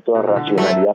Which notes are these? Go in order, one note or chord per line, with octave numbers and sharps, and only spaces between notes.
B2
E3
D3
E3
F#2 F#3 A3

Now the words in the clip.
toda racionalidad